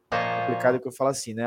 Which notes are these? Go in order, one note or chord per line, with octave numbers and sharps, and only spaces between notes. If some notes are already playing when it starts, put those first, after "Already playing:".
A#2 F3 A#3 C5 C#5 D#5